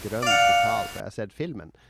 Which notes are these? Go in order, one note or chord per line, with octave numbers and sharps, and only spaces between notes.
D5 F5 F#5